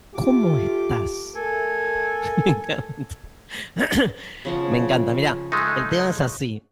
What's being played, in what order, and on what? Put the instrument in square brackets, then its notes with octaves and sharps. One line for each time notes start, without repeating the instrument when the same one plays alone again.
[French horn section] A3 F4 G4 [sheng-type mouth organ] D6
[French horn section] A3 A#4 [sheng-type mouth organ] A4 G#5
[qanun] C#3 F3 F#5
[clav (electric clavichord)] G#3 A3 D#4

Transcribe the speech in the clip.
¿cómo estás? Me encanta. Me encanta. Mira, el tema es así.